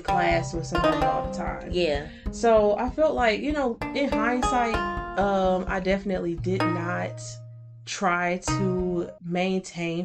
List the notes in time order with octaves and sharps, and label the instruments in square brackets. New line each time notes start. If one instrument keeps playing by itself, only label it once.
[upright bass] D3 [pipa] G3
[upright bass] C3
C3
[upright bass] D3 [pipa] F4
[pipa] D#4
D4
[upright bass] D#3 [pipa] C4
[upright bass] G3
G#3
G3
A#3
G#3
A#3
G#3
G3
G#3
[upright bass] A#3 [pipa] D4
[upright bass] A#3 [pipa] D4
[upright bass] G#3 [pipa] G#4
[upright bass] G3 [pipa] F4
[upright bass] A#3
G#3
G3
G3
G3
D#3
A#2
[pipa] D#4
[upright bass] C3 [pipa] D#4
[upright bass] G3